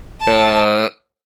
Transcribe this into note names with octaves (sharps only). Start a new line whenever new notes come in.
A5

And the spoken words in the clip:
uh,